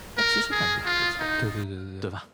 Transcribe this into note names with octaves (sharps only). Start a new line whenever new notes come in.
A#4
G#4
F4
D#4